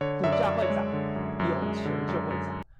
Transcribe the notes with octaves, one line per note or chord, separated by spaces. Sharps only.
D3 C#5
F#2 E5
D5
F#2
C#5
G#3
D3
F#2
F#2
G#3
D3
F#2
F#2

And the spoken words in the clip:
股价会涨，有钱就会涨。